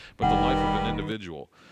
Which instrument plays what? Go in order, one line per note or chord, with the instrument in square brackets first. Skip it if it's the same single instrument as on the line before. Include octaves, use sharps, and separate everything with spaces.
[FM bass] F1 [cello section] D#3 B4 [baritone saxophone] G3 [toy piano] F#5